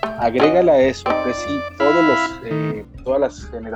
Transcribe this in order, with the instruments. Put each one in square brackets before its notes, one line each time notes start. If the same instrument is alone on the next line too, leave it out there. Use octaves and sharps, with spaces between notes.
[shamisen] A3
C#4 F#4 D#5
[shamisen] C4 D#4 [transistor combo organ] D5
[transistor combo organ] E4 F5 B5
D#3